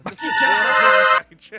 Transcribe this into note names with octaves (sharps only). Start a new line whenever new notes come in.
A5 A#5 F#6 A6
C5 D#5 C6 E6 F#6